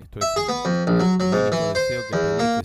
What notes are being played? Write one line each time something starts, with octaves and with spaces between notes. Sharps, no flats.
E5
G#4
B3
F2
A#1
F#3
F#3
G#2
E3
C5
E2
A#3